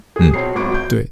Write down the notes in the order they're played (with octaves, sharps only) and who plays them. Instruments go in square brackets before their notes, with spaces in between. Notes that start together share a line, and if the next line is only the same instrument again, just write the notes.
[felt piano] G4 G#4
B1 C4 C#5 C7
G#1 F#2 C#6 D6 D7
G6